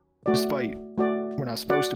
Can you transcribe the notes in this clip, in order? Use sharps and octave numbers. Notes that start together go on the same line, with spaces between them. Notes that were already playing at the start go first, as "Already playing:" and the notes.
A3 F#4 D5
A3 F#4 D5
F#4 D5 F#5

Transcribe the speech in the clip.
despite we're not supposed to